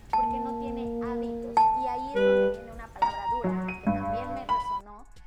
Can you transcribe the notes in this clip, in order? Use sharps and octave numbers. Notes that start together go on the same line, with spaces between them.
A#3 A5
A5
G3 B4
A#5
F#3
D#7
G2
B5